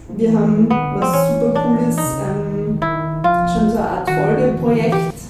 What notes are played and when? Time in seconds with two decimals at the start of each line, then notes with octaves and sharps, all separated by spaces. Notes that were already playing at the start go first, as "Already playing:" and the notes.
0.08 F3
0.21 F3
0.29 E3
0.70 D#3 B3
0.85 D3
0.99 F3 C4
1.13 E3 C#4
1.55 D4
1.98 D#4
2.05 C3
2.16 C#3
2.29 D3
2.40 D#3
2.82 D#3 E4
3.24 F3 F4
4.07 D#3 F#4
4.50 E3
4.92 G4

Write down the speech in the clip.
Wir haben was super cooles, ähm, schon so eine Art Folgeprojekt